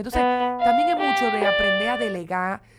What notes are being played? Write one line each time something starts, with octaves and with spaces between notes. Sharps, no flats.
B3
F5
G4
D5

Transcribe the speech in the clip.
Entonces, también es mucho de aprender a delegar,